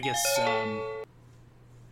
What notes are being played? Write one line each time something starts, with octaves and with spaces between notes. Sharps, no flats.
G#5
F5
C#5
A5
A4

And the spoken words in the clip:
guess, um,